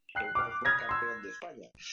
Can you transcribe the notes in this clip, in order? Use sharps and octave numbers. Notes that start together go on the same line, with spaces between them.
G5 F#6 C7
D6 F6
B5 D#6 F6 G#6 A#6
C6 E6